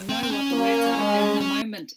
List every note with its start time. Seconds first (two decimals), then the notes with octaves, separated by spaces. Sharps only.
0.09 C4
0.23 C4
0.30 C#4
0.52 A#3
0.96 G#3
1.40 C#4